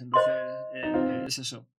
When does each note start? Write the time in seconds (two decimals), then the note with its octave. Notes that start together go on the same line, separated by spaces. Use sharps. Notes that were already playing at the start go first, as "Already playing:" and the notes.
0.14 C5 D#5 C6
0.83 D#4
0.94 C4 F4